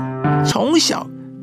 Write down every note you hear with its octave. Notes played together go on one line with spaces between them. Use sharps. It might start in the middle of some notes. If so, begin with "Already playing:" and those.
Already playing: C3
D3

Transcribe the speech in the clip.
从小